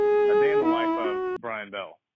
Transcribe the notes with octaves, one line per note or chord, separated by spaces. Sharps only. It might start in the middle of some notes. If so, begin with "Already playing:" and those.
Already playing: G#4
E4
F#4